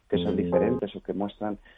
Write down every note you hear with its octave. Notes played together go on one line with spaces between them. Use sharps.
F2
F2
G#4 C5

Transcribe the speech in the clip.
son diferentes o que muestran